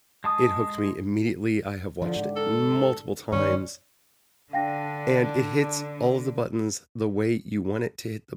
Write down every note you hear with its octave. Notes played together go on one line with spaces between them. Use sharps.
G#3 A5 D#6
E2 D3 F3 G#3
G#2 G4
A4 A#4
G2 D#3 G3 C#4
D3 D4 F5 G5 A#6